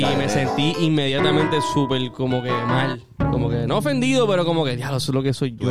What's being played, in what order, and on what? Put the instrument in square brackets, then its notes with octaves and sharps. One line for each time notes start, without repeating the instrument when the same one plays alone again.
[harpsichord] B3 C4 D#4 A4 A#4
F5 F#5 A5 A#5
A2 E3 G3 B3 C#4 F4
B2 A4
A4 C5 D#6
[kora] A2 D3 F#3 F5
D#4 E4 A#4 B4
F#5
A3 C#4 A4
E3 D4 F4
[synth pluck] C#2 A#2 C#4 [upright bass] D3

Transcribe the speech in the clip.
Y me Garetero. sentí inmediatamente súper como que mal. Como que no ofendido, pero como que, ya, eso es lo que soy Tú yo.